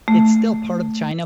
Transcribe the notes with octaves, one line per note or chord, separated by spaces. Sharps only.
A3